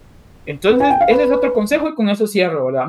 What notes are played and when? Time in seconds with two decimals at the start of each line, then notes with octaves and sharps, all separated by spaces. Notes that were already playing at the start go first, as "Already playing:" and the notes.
0.70 B4
0.80 G#5
0.90 G5
1.01 F5
1.11 B4